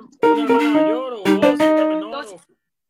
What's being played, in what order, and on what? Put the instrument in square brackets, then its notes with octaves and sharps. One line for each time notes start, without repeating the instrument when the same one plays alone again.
[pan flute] D#4 [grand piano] A#4
[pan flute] D4
[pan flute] C4 [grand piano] A#4
[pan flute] D4
[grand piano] D#4
[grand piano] G3 [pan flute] D#4
[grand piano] D4 [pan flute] C5
[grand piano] D#4 [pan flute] D#5
[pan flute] D5